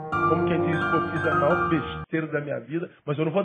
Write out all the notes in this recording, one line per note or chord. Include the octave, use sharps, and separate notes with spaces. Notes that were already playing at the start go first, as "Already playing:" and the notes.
Already playing: D#3
G1 D6 F6
F3
G2
G6
G1 D6 F6
G1
G6
F6
F3 D#6 G6
D#2 D6 F6
D#2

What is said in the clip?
Como quem diz, pô, fiz a maior besteira da minha vida, mas eu não vou